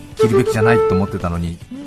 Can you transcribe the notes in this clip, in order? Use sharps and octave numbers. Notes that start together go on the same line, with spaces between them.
A4
G4
A4
A4